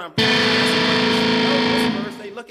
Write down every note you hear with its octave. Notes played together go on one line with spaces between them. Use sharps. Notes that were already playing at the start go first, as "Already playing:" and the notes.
A3 B3